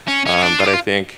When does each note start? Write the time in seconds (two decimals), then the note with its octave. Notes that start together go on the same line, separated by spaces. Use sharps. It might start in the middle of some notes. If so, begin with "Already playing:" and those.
0.08 C#4
0.26 C#4
0.42 D4
0.60 F4
0.66 G4
0.73 F4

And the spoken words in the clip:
Um, but I think,